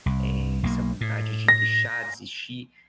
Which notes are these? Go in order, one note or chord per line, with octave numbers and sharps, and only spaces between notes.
C2
B1 A#3
A2
A#6